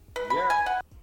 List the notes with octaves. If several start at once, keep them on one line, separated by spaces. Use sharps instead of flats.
B4
B5
G#5
F#5